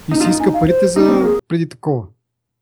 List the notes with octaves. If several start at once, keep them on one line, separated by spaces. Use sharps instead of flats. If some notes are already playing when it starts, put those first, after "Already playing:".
D#4
F4
D#4
D#4 G#5
F5
C5
D#4
C4
A#3 G#4